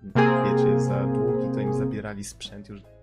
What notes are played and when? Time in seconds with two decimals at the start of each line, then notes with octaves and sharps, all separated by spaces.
0.15 C3 A#3 C4 G#4